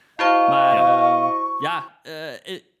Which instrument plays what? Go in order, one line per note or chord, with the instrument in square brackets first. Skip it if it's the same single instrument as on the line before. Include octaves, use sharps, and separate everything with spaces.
[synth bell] E4 F#4 C5 [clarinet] D#5 [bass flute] F5 [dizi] C#6